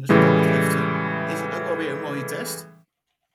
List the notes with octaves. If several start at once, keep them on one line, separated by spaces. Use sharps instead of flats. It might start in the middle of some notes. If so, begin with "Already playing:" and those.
A2 C#3 E3 G3 G#3